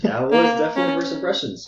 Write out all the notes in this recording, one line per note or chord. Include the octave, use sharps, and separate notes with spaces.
A#3
C#4